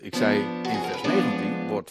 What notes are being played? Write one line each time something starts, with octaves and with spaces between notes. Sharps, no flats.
F3 B3 D4
F#4
G#4
A#4
B4
F3 G#3 B3 D4 D5